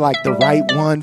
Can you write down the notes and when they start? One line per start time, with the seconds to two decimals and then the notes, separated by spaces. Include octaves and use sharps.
0.14 E5
0.27 G3
0.41 E5
0.69 D5